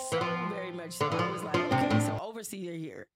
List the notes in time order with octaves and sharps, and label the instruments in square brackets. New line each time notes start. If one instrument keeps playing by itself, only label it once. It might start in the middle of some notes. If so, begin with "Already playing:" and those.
Already playing: [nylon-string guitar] C4
[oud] E3
F3
D3
E3
F3
[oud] F3 [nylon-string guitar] D4
[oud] C3 [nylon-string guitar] C4
[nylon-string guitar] D4
[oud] A2